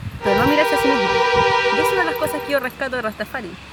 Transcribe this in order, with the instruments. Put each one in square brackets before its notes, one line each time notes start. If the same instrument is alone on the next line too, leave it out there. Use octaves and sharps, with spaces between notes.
[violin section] G4 A#4 B4